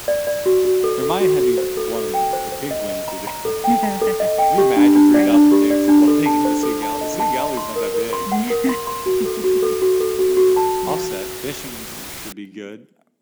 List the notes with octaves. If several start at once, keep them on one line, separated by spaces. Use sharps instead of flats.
D5
D5
F#4
F#4
A4
A4
F#4
F#4
C5
A4
A4
G5
C5
C5
D#5
D#5
A#5
A#5
A4
G5
A#5
A4
D#5
G5
G4
D4
D4
D5
D4
G4
D5
D4
A4
A5
C5
A4
A5
D#5
A5
D#5
C6
A#4
A#4
C6
F#5
A#4
C6
C6
F#4
A4
F#4
A4
F#4
A4
F#4
F#4
A5